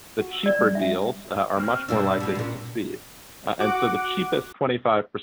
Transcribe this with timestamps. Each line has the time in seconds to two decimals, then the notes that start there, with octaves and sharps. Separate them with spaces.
0.20 F#4
0.32 E6
0.46 D5
0.59 G3
0.75 D4 E5
1.57 C4 F#4 F6
1.88 G2 B2 D4 E6
2.20 B2 G3
2.35 A#2 C#4 D4
3.59 F#4 F#5 D6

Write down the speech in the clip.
the cheaper deals uh, are much more likely to succeed. Uh, and so the cheapest 25%